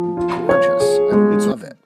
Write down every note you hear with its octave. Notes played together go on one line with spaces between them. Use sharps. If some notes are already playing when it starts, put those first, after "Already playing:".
Already playing: F3
F4
C#5
G#4
G#3